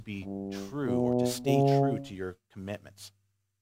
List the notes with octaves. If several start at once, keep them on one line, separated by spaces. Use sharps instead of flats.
G2
B2
C#3